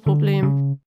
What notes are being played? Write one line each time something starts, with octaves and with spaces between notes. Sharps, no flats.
D3
C#3